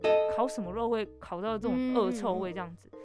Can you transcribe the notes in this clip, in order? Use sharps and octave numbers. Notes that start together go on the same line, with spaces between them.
A4 D#5